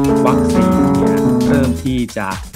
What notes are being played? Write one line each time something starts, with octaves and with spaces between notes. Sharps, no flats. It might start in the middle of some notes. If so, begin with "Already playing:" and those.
Already playing: C#3
A3
E2
F#3
C#3
A3
B2
E2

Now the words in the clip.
วัคซีนเนี่ยเริ่มที่จะ